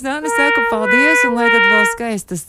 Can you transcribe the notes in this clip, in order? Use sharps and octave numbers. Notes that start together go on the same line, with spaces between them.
A#4
B4
A#4